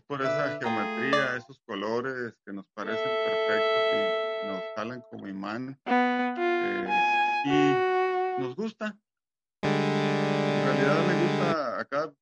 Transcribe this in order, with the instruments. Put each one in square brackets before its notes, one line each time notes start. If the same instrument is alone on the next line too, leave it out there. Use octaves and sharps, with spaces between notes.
[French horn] D3 [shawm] B4 [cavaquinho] E5 D6
[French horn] A3 [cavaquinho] F4 G5 A#5 [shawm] G#4
[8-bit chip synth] D5
[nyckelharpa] A4 E5
[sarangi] B3
F4
G#5
F#4
[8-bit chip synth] D3 G3 G#3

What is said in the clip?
por esa geometría, esos colores que nos parecen perfectos y nos jalan como imán. eh, y nos gusta. En realidad le gusta a cada